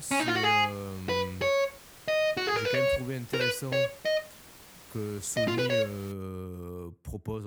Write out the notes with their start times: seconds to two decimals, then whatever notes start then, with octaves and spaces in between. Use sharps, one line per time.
0.11 C#4
0.20 D#4
0.28 F4
0.35 F#4
0.43 G#4
1.09 B4
1.42 C#5
2.08 D#5
2.37 F#4
2.47 G#4
2.56 A#4
2.65 B4
2.74 C#5
3.34 A#4
3.40 B4
3.72 C#5
4.05 D#5
5.37 D#5
5.48 F4
5.59 B4
5.70 C#5